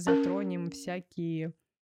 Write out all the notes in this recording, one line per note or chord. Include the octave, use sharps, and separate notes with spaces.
C#4 A#4